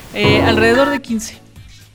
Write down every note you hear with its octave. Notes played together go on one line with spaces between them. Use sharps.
F#1 B2 C#4 F4 B5
F4
A#5 E6 A6